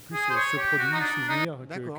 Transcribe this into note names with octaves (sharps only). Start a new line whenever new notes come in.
G#4
C5
C#5
G4
F#4
D#4
D4
D#4